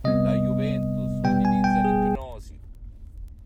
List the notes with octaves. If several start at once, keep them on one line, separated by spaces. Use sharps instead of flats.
C3 G3 B3 D#5
B2 G3 B3 G5
G#5
G5
G#4